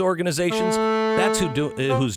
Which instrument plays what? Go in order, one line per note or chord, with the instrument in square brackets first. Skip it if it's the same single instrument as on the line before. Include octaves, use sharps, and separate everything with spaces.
[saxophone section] A3
C4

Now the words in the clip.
organizations. That's who do, uh, who's